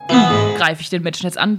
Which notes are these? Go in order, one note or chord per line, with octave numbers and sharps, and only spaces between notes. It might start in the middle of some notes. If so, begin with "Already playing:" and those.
Already playing: G#5
E3 B3
G#2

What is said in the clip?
hm, greife ich den Menschen jetzt an?